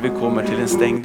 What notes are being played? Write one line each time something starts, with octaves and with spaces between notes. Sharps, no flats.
F#3 G#3
F#3 G#3
G3
F#3
F3 G3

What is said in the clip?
vi kommer till en stängd